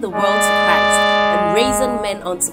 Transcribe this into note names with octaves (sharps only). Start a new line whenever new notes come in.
G#3 D5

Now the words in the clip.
the world to Christ and raising men unto